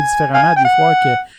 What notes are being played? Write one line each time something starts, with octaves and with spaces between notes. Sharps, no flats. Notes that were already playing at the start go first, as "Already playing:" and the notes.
Already playing: G#5
F5 G#5
G5
F#5